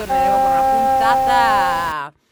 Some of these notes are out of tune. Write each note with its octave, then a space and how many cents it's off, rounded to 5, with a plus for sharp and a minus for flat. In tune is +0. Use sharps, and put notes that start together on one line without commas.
C4 +25